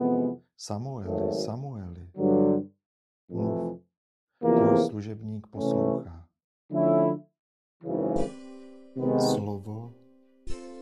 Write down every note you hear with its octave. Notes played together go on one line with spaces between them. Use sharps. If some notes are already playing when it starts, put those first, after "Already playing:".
Already playing: F2 C3 E3 G#3 B3
G#1 F#2 C#3 F#3 A3
G2 D3 F#3
F2 C3 E3 A3
E2 C3 F3 A#3
C3 E3 A3 C#4
D3 F3 A3 C#4 E4
G#1 F#2 C#3 E3
C3 D#3 G#3 B3